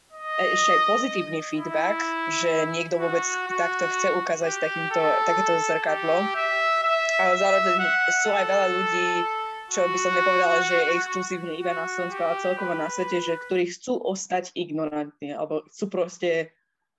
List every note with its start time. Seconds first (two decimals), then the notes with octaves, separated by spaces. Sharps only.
0.12 D#5
1.57 E4
3.00 F#4
3.48 F#4
4.44 G4
4.91 A4
5.88 G4
6.35 E5
6.83 E5
7.32 E5
7.79 F#5
8.27 A4
9.71 F#4
11.62 F#4
12.11 G4
12.58 B4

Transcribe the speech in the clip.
ešte aj pozitívny feedback, že niekto vôbec takto chce ukázať takýmto, takéto zrkadlo. Ale zároveň sú aj veľa ľudí, čo by som nepovedala, že je exkluzívne iba na Slovensku, ale celkovo na svete, že ktorí chcú ostať ignorantní, alebo chcú proste